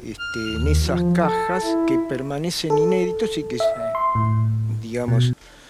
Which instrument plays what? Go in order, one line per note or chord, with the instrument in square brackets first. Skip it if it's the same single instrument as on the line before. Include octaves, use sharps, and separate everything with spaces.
[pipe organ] F6
D#2
F3
A4
E4
[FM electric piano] A4
E5
C6
A2
B2